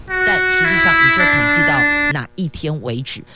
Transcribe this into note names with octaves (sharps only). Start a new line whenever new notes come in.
F#4
E4
D4
D4